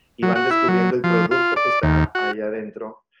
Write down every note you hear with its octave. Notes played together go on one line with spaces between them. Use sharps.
F#3
F#4
E4
F#3
F3
F4
D5
D#2
F#4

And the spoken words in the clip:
y van descubriendo el producto que está ahí adentro,